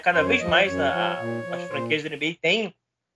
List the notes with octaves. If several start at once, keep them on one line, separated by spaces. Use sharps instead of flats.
F#2 C5
C#5
F3 D#5
C#5
F#2 C#5
F3
A#2
F3
A#2 C5